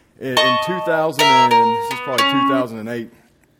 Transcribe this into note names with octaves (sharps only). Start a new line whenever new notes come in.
D#5 A5 C#6
A#4 E5
A#4
B3
C#4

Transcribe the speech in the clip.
in, in 2000 and this is probably 2008